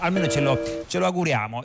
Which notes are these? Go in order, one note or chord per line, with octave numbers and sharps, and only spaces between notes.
E4 A#4 D5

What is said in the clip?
Almeno ce lo, ce lo auguriamo.